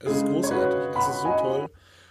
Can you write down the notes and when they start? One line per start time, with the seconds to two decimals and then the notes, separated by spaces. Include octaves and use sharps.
0.06 C#3 G#3 G#4
0.43 C#5
0.51 F#4 B4
0.95 F#5 B5
1.25 D#5 G#5